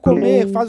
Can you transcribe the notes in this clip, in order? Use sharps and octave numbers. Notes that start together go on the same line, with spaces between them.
F2
F3
C#3
G3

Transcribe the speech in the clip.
comer faz